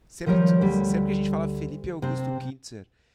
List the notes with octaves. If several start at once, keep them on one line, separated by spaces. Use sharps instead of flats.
D#3 F3 G3 A#4 C#5
D2 G3
C3 C4